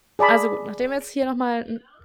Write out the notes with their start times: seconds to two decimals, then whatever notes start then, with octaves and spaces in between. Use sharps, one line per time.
0.19 G#4 D5 A5 B5